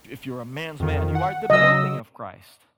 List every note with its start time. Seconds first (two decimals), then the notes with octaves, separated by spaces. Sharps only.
0.80 F2 D#3
1.15 F#5
1.50 C#3 F#3 D#5 E6